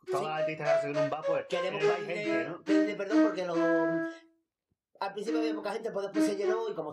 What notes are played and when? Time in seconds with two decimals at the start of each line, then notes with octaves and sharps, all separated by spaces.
0.08 F#4
0.37 D#5
0.66 E5
0.95 D#5
1.23 C#5
1.52 C5
1.81 G#4
2.25 E4
2.68 D#4
3.11 D#4
3.54 E4
5.27 D#4
6.14 D#4
6.43 F#4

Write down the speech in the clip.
todas las entrevistas hacen en un bar, pues. Queremos pedirle, gente, ¿no? pedirle perdón porque lo, al principio había poca gente, pues después se llenó y como